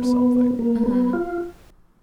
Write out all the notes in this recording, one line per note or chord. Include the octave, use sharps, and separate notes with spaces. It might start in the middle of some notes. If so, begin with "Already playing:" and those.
Already playing: B3
A#3
B3
F4